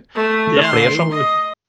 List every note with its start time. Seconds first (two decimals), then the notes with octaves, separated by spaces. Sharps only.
0.15 A3
0.62 C6
1.11 D#5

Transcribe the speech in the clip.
Det, det er flere, som,